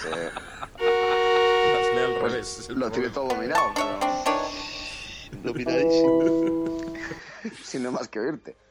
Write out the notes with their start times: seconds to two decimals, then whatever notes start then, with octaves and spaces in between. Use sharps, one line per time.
0.80 F#4 A#4
3.30 B3
3.55 A5 C#6
3.76 D4 C#5 E5
4.01 C4 D4
4.26 D#3 E3 D4 C#5
5.66 E3
6.04 B5